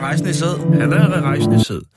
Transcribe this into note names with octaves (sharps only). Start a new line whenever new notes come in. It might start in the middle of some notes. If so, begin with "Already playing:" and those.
Already playing: E3
D3
E3
D3
E3
D3
A#2
A2